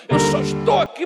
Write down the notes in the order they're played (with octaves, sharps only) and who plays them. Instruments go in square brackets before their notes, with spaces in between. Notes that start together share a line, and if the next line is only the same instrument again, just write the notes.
[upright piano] D#2 D3 G3 [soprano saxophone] A#4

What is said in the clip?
Eu só estou aqui